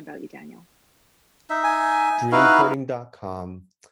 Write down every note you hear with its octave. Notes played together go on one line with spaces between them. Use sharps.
D#4 E5
G#5
D#4 E4 F#4 B4 F5